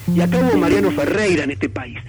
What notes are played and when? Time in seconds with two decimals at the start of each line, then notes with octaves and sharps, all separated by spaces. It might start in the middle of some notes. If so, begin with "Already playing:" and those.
0.08 F3
0.53 D4